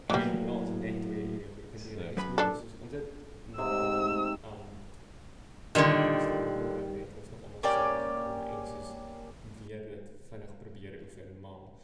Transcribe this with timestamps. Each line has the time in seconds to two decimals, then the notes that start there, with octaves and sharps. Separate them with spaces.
0.10 A2 E3 F#3 G3 A#3
2.17 F#2 B4 B5
2.38 D4 A4
3.58 G#2 C3 D#5 E6
5.75 A#2 D3 D#3 G3
7.63 A#3 C#4 G4 D5